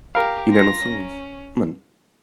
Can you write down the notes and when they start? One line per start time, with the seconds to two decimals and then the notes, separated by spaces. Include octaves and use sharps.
0.15 G4 A#4 F5
0.52 F4 A#6
0.84 C#4